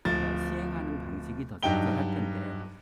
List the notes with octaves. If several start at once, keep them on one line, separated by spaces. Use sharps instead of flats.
D1 F3 A6
G2 F#3 D#4 G5 G7